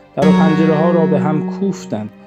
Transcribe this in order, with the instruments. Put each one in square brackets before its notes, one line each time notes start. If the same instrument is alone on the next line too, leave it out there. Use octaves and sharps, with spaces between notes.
[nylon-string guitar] F#3 A#4